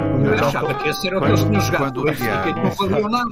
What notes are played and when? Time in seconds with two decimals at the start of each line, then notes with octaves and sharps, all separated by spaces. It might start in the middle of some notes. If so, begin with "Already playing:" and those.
Already playing: G#1 G#2 E3 C#4
0.65 G4
0.74 G#4
0.81 G4
1.23 G#1 G#2 E3
1.55 G4
2.21 G4
2.32 G#4
2.43 G4
2.56 E3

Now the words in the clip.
Eu achava que esse era o que eles tinham jogado. Quando o, Tiago, não valeu nada.